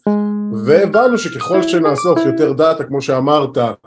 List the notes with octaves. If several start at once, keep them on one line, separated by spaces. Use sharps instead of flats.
G#3
F6
D#6
E4
G#4
D6
E4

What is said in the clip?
והבנו שככל שנאסוף יותר דאטה, כמו שאמרת,